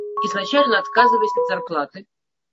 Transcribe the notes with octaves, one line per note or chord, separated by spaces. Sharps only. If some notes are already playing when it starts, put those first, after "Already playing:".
Already playing: G#4
C#6
C#6
B5
B4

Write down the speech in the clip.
изначально отказываясь от зарплаты.